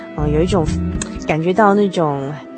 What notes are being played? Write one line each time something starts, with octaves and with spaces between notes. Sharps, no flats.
B1 F3
E1 F#2
E2 F3
A3
C4